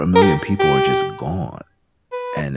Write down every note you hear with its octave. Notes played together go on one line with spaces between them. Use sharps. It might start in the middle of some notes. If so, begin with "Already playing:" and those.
A#4
G4
G4
B4